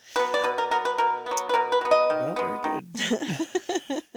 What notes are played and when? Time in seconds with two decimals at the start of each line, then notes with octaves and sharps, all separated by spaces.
0.16 F#3 B3 B4
0.34 D5
0.43 B2 B4
0.58 A#4
0.71 F#3 B3 A#4
0.85 B4
0.98 B2 A#4
1.26 F#3 B3
1.49 B4
1.54 B2 A#4
1.72 B4
1.81 F#3 B3
1.91 D#5
2.10 D#3
2.36 G#3 B3
2.64 D#3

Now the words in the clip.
well, very good.